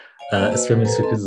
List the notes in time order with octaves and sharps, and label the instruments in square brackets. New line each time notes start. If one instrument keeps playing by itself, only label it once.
[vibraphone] C#5 D5 F5 G#5
A#3 C5 G#5 A5
F#4 B4 D#5 E6
F#3 G4 A4 A#4 C5 F#5
A4 B4 G#5 A#5
C4 A4 D#5 A5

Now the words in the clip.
Äh, ist für mich so,